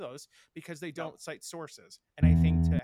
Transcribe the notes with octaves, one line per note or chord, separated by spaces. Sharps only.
E2